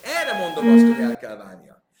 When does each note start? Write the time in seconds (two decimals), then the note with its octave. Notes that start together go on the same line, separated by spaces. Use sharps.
0.16 G#5
0.60 A#3